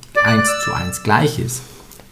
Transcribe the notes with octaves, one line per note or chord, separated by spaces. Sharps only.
D5
F#6
D5
E6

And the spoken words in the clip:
1 zu 1 gleich ist,